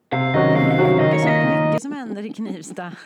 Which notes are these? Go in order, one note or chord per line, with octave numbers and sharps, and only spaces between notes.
C3 F5
D#3 F#3 C#4 F#4 D#5
C3 F5
F5
D#3 F#3 C#4 F#4
F5
D#3 D#5
C#5
A#3 F4 D#5
D#3